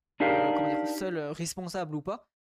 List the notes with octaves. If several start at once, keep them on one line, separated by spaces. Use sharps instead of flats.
D4 D#4 G4 A#4 F5